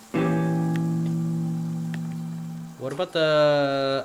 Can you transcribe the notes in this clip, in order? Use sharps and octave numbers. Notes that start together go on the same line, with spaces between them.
A#2 E3 C#4 G4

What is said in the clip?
What about the?